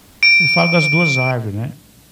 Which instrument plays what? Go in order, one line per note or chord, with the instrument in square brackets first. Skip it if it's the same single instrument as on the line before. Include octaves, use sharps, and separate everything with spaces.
[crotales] D7